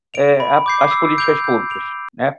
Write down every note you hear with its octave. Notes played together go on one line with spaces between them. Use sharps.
D7 F7
B5
D6 G6 C7
E6
G6 D7 F7
G6
D7 F7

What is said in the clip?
é, a, as políticas públicas. Né?